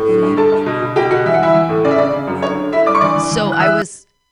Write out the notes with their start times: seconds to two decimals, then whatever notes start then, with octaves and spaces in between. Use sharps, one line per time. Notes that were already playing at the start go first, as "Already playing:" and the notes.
Already playing: A2
0.09 D3
0.22 G2
0.37 G2 A4 A5
0.52 G2
0.66 B2
0.82 B2
0.96 B2 G4 G5
1.11 B2 F#4 F#5
1.26 E3 E5
1.34 F#5
1.39 E3 E4 E5
1.55 E3
1.69 A2
1.85 C#3 D5
1.91 E5
1.98 C#3 D5
2.13 C#3
2.27 F#2
2.42 D3 C#5
2.57 D3
2.72 D3 E4 E5
2.86 G2 D5 D6
2.95 C#6
3.01 E3 D5 D6
3.16 E3
3.31 E3
3.45 E3
3.52 F#6
3.59 E3 E5 E6